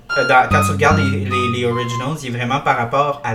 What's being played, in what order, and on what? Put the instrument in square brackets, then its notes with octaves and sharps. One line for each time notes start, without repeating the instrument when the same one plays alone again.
[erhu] F6
[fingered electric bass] G2 [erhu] D#6
[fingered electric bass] G2 [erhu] F6
[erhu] D#6
C6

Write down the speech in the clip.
Euh, dans- quand tu regardes les, les, les originals, il est vraiment par rapport à